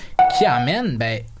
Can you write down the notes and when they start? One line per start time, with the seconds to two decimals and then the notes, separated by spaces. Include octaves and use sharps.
0.19 F#5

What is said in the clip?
qui amène ben,